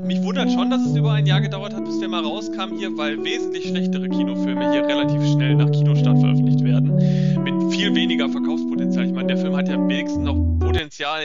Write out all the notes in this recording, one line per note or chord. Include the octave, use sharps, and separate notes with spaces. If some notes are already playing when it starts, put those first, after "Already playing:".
Already playing: F#3
B3
D3
A3
E4
A3
E4
F#4
F#3
D4
D4
D3
D3
B3
D3
F#3
E4
B3
E4
F#3
F#3
D4
E2
F#4